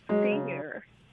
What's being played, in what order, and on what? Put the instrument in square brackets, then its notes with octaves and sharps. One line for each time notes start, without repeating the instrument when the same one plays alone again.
[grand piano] F#3 [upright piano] G#3
[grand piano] C#3